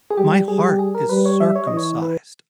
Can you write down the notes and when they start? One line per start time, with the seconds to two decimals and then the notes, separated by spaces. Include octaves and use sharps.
0.10 G#4
0.17 G3 G4
0.32 G4
0.48 G3 G#4
0.58 G#4
0.69 G4
0.79 G#4
0.95 A#4
1.09 G3 B4
1.25 C#5
1.40 E5
1.56 C#5
1.67 E3 D#5
1.77 C#5
2.02 B4